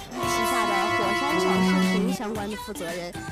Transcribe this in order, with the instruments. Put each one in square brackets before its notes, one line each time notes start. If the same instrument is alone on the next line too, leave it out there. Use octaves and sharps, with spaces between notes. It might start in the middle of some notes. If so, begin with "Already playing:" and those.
[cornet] F4 [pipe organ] E5 B5 C#6
[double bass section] F#3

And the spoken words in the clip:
旗下的火山小视频相关的负责人，